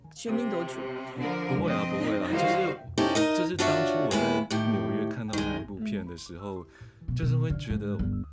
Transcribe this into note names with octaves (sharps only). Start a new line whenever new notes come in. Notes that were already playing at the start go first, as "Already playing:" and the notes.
C3
D3 F3 A#4
F2 C4 D#5
D#3 G3 F#4 C5 F5
C3 C#4 D#4 E4 G4 A4
D#4 A#4 D#5
D4 F4 F#4 C#5 D5 E5
D#2 G#3 B3 E4
A2 D#3 G4
D#3 G#3
B2
B2
D3
G#2
G1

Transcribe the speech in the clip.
喧宾夺主。不，不会啦，不会啦。就是就是当初我在纽约看到那一部片的时候，就是会觉得。